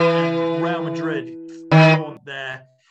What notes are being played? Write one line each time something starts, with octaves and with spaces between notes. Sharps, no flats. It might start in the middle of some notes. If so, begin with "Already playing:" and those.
Already playing: E3
D#3